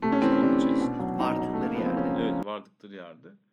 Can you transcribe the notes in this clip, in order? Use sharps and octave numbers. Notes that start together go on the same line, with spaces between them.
C3 A3
C#4
E3 C4
C#4
C3 D4
E3
B2
F#3
B2 D#4
F#3
C#3 A3
A#3
F3 B3
C4
C#3 C#4
F3